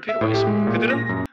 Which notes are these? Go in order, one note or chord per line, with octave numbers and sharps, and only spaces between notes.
E5
A2
G4
G#3
A#2
A#6
F#2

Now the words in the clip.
필요가 있습니다. 그들은